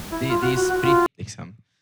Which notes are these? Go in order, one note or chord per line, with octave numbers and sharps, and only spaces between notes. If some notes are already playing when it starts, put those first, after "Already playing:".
E4
F4
F#4
F#4
F#4
F4